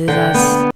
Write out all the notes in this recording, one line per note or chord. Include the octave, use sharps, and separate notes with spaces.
D3 G5
B3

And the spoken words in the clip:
esas